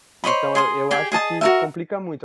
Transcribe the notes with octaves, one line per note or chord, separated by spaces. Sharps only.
C5 C#5 D#5 B5
G#4 C6 D#6
G4 G#4 G5 G#5
G#4 D#5 A5 D#6
F#4 A#4 E5